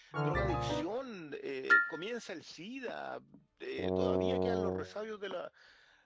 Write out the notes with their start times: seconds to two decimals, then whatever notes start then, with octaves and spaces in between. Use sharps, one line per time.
0.14 D3 E3 C#6 F6
0.34 C2 A#2 C#3 C5 D6 A6 B6
0.49 G#5 D#6
0.69 B3 D4 D#4
1.70 F6 A6 A#6
3.80 F#2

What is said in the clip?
drogadicción, eh, comienza el SIDA, eh, todavía quedan los resabios de la...